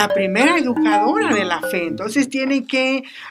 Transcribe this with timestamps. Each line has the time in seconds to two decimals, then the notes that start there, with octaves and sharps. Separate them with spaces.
0.10 D5
0.44 C#5
0.76 D#4
0.92 G#5
1.33 D#6
1.63 C5